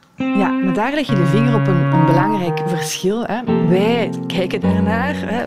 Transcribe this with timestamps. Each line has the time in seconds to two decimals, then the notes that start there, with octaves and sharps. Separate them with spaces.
0.20 C4
1.09 C#3
1.92 D#4
2.46 D#3
3.47 C3 F3 A#3 C4 G4 A4
4.62 F#2 F#3 C#4 A#4 B4 G#5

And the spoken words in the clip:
Ja, maar daar leg je de vinger op een, een belangrijk verschil. Hè. Wij kijken daarnaar, hè.